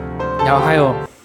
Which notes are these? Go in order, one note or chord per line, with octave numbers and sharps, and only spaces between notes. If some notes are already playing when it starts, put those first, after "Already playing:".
Already playing: D2 C3 F3
C5 C6
A4 A5
F5
G4 G5
A4 A5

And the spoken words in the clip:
然后还有，